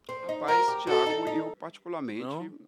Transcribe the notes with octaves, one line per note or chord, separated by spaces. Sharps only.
C4
D#4
F#4 A#4
G4
F#4 A4
D#4
D#4